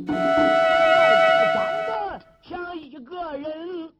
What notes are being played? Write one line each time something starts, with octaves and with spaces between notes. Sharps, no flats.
E5 F#5